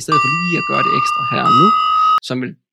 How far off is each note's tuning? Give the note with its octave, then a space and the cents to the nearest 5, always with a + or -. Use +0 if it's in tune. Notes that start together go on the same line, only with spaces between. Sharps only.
D6 +10
D#6 -45
D#6 +30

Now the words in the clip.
stedet for lige at gøre det ekstra her og nu, som vil